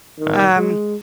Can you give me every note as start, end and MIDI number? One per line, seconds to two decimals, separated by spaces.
0.19 0.45 51
0.57 0.95 56